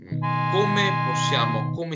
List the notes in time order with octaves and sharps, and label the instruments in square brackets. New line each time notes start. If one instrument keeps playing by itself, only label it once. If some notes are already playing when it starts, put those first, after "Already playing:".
[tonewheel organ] B2 D#3
[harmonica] G#5 C6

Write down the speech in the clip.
Come possiamo, come